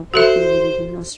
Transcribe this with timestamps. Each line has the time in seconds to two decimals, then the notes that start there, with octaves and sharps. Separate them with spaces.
0.14 F#4 A4 C5 E5